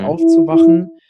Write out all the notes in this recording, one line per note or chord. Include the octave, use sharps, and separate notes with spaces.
E4
E4